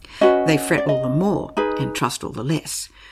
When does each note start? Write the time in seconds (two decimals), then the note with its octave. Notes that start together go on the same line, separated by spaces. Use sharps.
0.21 C#4 F#4 B4 D#5
0.78 D5
0.89 D#5
1.57 D#4 G#4 B4